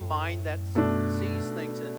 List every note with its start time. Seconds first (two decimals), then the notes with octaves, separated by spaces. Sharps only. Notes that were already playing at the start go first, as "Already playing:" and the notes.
Already playing: F#2 A2 A3
0.75 B2 A3 D4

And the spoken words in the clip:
mind that sees things in